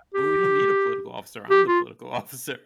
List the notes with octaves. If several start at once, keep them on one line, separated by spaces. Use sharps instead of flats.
G4
G4
F4